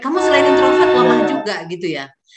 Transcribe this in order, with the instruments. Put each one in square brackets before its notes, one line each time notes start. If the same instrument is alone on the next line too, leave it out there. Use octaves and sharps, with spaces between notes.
[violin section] D#4 A5 [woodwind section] F#4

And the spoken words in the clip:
Kamu selain introvert, lemah ya. juga gitu ya?